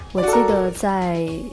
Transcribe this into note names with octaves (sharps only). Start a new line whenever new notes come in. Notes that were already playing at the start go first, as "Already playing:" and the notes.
F#4 A4 A#4 D5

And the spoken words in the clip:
我记得在